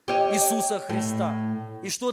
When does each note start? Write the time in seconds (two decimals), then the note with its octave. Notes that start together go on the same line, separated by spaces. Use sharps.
0.08 G4 C#5 D#5
0.90 A2